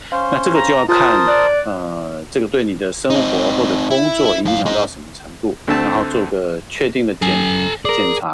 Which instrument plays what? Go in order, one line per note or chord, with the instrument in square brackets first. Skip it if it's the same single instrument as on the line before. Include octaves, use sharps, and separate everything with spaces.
[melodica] C#4 C5 [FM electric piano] F5
[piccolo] A#5
[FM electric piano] F4 [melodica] A#4 C5 A5 [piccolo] D#6
[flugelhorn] D5 [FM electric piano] F#6
[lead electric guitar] C4 D#4
E4
E4
F#2 F5
G#3 D#4
[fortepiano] D2 D3 A3 C4 A5
[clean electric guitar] F#2 [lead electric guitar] A4 G#5
[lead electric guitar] G#4 [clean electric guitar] A#4 D5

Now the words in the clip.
那这个就要看呃，这个对你的生活或者工作影响到什么程度，然后做个确定的检检查。